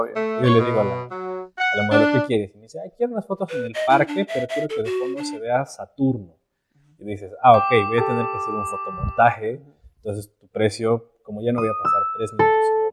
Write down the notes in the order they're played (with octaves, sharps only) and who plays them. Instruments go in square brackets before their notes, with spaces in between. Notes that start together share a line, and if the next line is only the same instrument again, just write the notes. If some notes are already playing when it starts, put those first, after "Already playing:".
[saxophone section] A3
C#5
B2
F#3
F#5
D4
[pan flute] B4
D#5
E4
D4
E5
E5
A4
F#4
D4
[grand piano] G5 [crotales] D6
[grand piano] G4 A4
[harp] D#6
E6
A4